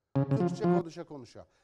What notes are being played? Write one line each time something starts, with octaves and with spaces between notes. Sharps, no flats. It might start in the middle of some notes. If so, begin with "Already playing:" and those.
C#3
C#3
F3
F3